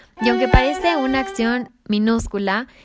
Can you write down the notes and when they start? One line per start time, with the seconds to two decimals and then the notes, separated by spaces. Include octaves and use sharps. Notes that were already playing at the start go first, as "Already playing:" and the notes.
0.20 F#4 A5
0.52 A5
0.83 G4 A5